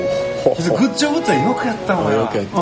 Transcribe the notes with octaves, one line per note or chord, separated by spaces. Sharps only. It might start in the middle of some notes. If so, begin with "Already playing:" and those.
Already playing: C#5
B2
E3
G#4
F#3